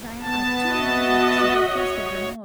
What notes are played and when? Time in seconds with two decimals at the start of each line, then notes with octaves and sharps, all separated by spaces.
0.21 B3 A5
0.69 F#4 D#5 E5
1.66 C#5